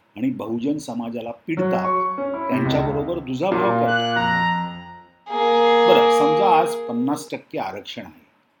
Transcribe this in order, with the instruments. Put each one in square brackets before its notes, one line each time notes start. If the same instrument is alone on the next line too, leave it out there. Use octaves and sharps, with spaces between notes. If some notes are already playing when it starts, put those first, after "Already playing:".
[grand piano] F#3
C#6
C#4
E4
C3
C#2
A#2 A#3 F4
[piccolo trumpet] F#6
[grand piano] F2 [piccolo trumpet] A#5
[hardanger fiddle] A#3 G#4